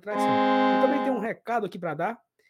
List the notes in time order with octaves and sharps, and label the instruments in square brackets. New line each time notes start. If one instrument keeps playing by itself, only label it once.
[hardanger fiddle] G#3 C4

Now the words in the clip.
Tradição. Eu também tenho um recado aqui para dar